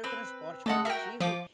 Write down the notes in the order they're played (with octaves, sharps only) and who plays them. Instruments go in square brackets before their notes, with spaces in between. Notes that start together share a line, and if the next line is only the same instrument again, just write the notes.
[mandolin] C4 B4
[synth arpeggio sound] G#3 A3 [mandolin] A4 D#5 F#5
[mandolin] F#4 A#4 [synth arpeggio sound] E5 G5
[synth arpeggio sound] F3 D6 [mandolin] F4